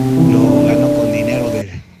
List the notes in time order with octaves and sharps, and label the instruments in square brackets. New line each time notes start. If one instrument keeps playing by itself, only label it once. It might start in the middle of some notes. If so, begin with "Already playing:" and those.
Already playing: [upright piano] C3
E3
D4
A4